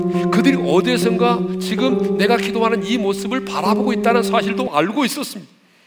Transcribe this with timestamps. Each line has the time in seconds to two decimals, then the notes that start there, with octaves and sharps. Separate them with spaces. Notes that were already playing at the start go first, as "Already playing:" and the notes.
Already playing: F3 F#3 F4 F#4
0.14 F3 F4
1.02 F#3 F#4
1.78 G#4
1.89 G3 G4
3.66 G#3 G#4
4.10 G3 G4